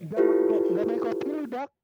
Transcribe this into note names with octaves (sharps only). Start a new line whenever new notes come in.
E4 F4 G4 A4 B4 C#5